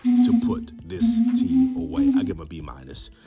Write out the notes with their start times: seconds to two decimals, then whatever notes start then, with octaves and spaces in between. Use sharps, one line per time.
0.04 B3
0.16 B3
0.29 A#3
1.00 A#3
1.13 A#3
1.24 B3
1.36 C4
1.49 C4
1.96 C#4
2.08 C4